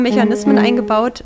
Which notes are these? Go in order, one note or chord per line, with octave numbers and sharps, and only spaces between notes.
G#3
G#3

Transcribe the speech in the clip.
Mechanismen eingebaut.